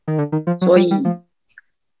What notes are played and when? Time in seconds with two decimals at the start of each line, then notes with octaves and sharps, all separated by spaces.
0.08 D#3
0.18 D3
0.32 D#3
0.47 F3
0.61 F#3
0.76 G3
0.91 G3
1.05 F3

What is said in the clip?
所以